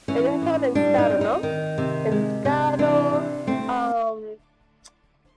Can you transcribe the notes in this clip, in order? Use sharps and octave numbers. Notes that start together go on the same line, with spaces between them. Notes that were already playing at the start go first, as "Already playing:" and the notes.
E3 C#4
A2
G3 D4
D#4
C4
D#4
D#3
C3
G#3
C3
E3 D4
C3
A3 C4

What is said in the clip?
Ellos estaban en Scaro, ¿no? En Scaro. Um,